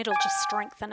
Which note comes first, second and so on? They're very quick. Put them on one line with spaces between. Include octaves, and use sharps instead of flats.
G#5 D6 G5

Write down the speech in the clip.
it'll just strengthen